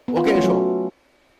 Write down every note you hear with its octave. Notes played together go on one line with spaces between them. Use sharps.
B3
F4
C#4
A3
F#3